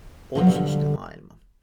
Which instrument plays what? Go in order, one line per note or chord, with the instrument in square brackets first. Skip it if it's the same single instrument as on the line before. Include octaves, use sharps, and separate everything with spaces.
[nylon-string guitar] B2 F3 F#3
[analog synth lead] D3 [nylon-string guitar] G3